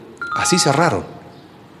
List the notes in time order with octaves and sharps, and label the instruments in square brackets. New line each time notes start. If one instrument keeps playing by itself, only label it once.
[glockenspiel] F6
D#6
G#5